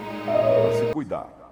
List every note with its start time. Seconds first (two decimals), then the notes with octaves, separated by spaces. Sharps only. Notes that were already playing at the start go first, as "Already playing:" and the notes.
Already playing: A#2 G#3 D#4
0.28 E5
0.35 D#5
0.42 C#5
0.49 B4
0.56 A#4